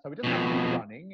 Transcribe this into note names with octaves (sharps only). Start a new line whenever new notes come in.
F2 B2